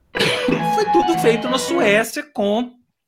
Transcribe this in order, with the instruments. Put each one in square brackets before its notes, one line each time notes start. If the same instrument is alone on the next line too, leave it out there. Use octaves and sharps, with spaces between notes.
[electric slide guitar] F#2 B4
B4
E3 A3
G#5
F#2 G#5
F#5
E3 A3
D#5
F#2 B4
C#4
E3 A3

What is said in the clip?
Foi tudo feito na Suécia com